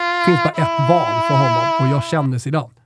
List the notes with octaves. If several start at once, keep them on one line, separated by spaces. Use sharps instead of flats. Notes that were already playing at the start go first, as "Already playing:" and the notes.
Already playing: F4
E4